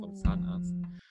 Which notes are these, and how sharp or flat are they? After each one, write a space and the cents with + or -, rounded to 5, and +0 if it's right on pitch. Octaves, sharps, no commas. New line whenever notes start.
F3 +20